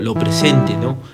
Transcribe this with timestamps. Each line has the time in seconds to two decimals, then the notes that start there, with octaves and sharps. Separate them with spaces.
0.16 E3
0.41 G3 E4
0.66 E3